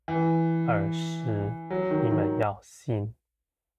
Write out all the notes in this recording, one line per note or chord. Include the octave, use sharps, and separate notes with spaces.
E3
F#3
D#3
D#3